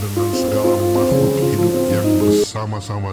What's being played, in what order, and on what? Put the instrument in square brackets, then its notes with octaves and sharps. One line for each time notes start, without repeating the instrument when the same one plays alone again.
[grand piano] F4
C4
C4
F4
F4
C4
C#3
C#3
F4
F3
C4
F3
D#4
G#3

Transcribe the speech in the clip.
dengan segala makhluk hidup yang bersama-sama